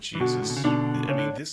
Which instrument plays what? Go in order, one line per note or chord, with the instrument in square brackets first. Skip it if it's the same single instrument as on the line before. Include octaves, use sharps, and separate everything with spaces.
[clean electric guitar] E3
[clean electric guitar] B2 D3 [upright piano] F#4
[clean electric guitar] A2
B2
C#3
[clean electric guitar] B2 D3 [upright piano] D4
[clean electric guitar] C#3 [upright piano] C#5
[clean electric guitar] D3